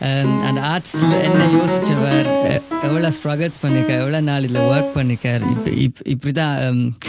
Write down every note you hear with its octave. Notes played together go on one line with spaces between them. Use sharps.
G#3
D#3
E3
F#3
F#3
D#3
E3
E3
F#3
G#3
A3
D#4
C#4
E4
D#4
D#4
C#4
B3
A3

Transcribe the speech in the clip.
அந்த ஆர்ட்ஸில் என்ன யோசித்தவர் எவ்வளோ ஸ்ட்ரகிள்ஸ் பண்ணிக்கார் எவ்வளோ நாள் இதில் ஒர்க் பண்ணிக்கார் இப்போ இப் இப்படி தான்